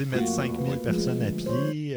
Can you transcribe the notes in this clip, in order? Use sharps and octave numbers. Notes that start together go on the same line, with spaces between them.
A3 A#3 F4 F#4
B4
F3 G#3 A3
D3
C5 C#5